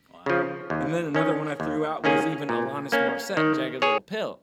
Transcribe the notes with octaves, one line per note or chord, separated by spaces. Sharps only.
C#3 F3
D#2
D#3 C#4
D#2
D#3 A#3 C#4 G#4
A#2
A#3 C#4
D#3
G#4 C#5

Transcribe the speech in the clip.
Wow. And then another one I threw out was even Alanis Morissette, Jagged Little Pill.